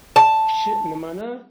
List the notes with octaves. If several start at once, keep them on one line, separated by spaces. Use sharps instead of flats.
A5